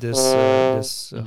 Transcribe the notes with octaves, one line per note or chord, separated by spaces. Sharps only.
C3